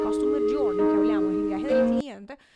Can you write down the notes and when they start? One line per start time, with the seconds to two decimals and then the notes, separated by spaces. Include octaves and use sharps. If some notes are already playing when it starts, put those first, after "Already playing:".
Already playing: D#4 G#4
0.78 D#4
1.69 A#3 C5